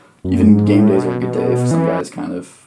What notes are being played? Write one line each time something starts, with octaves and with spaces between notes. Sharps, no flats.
F#2
G#2
A2
B2
B2
E3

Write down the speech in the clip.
even game days are a good day if some guy's kind of